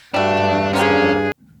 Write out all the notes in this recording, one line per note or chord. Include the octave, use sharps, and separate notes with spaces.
G2 G3 A3 D4 F#4
D3 F3 A#3 C#4 D4 G#4